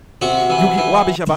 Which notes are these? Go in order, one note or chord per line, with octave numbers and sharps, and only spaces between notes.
C3 F#4
E3
E3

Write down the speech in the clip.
Yu-Gi-Oh! habe ich aber.